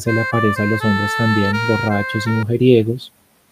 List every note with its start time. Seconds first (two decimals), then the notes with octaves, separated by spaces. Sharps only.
0.07 C5
0.32 D5
0.56 C5
0.81 A4
1.53 A#4
1.90 C5
2.26 A#4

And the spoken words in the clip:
se le aparece a los hombres también, borrachos y mujeriegos,